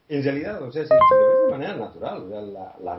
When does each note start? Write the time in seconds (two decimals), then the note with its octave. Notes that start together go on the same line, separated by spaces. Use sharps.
0.91 D#5
1.01 C6
1.11 C5